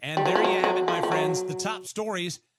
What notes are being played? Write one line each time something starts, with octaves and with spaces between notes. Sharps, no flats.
G3
F#3
F3
F#3
F#3
F3
F3
F#3